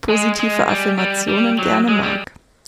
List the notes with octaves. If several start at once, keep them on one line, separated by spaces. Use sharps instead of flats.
G#3
G#3
G3
G3
G3
F#3
G#3
G3